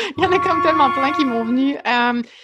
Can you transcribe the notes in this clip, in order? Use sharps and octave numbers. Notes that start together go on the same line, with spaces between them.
A1 F2 F4 C#6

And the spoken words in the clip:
il y en a comme tellement plein qui m'ont venu. Euh,